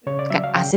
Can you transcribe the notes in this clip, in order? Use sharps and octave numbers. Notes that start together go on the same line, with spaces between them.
C#3 C#5
D5
F#3 E5
F5
C#3 G5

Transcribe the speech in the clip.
hace